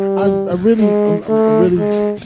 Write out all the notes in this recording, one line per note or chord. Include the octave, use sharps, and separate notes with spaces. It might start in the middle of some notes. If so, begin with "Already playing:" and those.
Already playing: G3
G#3
A3
G#3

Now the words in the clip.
I, I really, I'm, I'm, really,